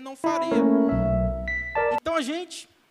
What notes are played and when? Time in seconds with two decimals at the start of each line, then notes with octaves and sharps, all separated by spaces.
0.24 E4
0.51 A3 A#3 C#4 A#4 C#5
0.89 B1 E5
1.48 B6
1.75 A#4 D5 A5